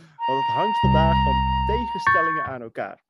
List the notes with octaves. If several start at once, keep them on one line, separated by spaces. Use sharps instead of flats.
A#5
C2
C#6 G6 A6